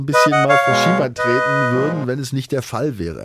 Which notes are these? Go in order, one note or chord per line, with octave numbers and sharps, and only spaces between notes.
B4 D#5
D#5 F#5
C#5 F5
B2 G#3
B4 D#5
A#2 F3 G#3